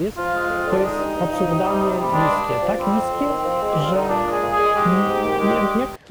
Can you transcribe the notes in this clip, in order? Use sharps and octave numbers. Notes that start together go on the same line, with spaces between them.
F3 F4
G#3
F2
D3 D4
G#3 D#4
G2
G2
F3
C3
G3
C3
G3
G#3 D4
G2
G2
F3
G3 C4
F2
F2
D#3
F3
G#3
G4
G2
F4
D3 D#4
A#2 D4
G#3
G#4
A#2
G#4
G#3
G#3 G4
G#2
G#2
D#3
G#3
G2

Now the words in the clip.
jest, to jest absurdalnie niskie. Tak niskie, że jak, jak